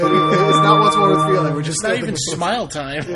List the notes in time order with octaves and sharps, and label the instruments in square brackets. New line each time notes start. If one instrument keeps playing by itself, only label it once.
[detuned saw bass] D#3 [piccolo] D6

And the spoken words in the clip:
It, it's not once more with feeling, which is not even smile time.